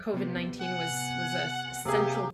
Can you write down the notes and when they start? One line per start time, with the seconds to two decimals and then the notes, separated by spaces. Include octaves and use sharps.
0.14 C3 B3
0.61 F#5 G#5
1.85 C3 A#3 G4 G#4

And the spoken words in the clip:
COVID 19 was was a central